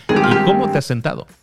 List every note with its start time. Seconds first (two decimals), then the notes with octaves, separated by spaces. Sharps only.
0.09 G2 D#3 G#3 C4 G#4
0.16 G4
0.24 F4
0.31 G4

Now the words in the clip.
y cómo te has sentado.